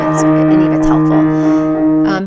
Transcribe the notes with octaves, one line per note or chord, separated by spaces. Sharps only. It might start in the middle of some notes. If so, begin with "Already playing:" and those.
Already playing: D#2 D#4
D#3
D#3
D#2
D#3
D#3
D#3